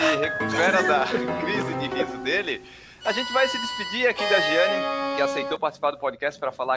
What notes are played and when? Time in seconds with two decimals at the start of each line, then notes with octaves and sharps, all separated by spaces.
0.01 D#5
0.23 G#6
0.40 A2
0.52 G#6
0.65 G#3
0.79 F#4
1.10 B3
1.28 F2
1.54 C3
1.73 C4
1.92 F#4
3.03 B5 F#6
4.16 G#4 D#5
4.72 C#4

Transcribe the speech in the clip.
recupera da crise de riso dele, a gente vai se despedir aqui da Giane, que aceitou participar do podcast para falar